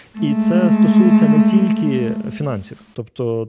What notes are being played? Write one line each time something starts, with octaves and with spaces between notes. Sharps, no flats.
G#3 A3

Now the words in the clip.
І це стосується не тільки фінансів. Тобто,